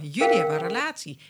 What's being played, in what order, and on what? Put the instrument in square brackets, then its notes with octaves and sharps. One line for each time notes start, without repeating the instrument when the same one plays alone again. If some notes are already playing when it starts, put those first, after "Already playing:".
[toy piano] C#4 G#4 A#4 F5 G5